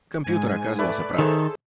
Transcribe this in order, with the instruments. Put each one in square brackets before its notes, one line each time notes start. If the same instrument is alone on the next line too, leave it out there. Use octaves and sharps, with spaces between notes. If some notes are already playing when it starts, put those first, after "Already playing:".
[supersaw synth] G#2 G#5
[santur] A3 B4 [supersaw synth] D5
[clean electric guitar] D#3 [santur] G#4 C5 [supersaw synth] A4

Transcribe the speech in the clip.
компьютер оказывался прав.